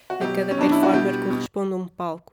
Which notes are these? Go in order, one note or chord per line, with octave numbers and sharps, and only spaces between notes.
F#4
B2 F#3 G4
C#4
B2 F#3 D4
E4
F#4
B2 G3 G4
B2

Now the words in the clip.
a cada performer corresponde um palco.